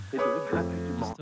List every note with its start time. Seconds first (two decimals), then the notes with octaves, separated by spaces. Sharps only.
0.17 G#4 B4 C#5 D6 D#6
0.50 F2 A3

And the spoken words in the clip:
C'est donné gratuitement.